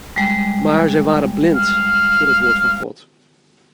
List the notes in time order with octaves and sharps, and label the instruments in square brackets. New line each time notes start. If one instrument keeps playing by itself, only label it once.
[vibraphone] G3 G#3
[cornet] F5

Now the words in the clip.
Maar zij waren blind voor het woord van God.